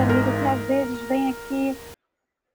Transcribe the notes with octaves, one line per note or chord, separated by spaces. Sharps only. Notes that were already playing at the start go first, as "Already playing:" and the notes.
Already playing: G#1 G#2 E3
A#4